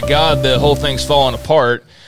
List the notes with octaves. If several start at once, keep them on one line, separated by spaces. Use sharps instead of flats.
C2 D5
C2
C2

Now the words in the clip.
god, the whole thing's falling apart.